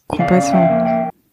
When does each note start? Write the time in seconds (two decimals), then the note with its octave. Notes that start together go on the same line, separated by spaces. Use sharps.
0.19 C#3 D5 F5
0.36 C#3
0.52 F2 E5 G5
0.69 A#3
0.85 E5 G5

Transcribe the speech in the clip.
Complètement.